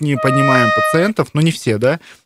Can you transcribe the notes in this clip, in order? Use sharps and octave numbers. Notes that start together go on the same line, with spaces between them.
D#5